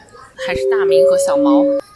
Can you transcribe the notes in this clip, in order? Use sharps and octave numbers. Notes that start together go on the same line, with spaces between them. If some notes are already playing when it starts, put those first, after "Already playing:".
C5
G4
C#5
D4
C#5